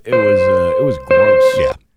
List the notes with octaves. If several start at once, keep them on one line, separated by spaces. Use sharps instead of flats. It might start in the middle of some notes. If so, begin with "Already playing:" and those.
C5
C5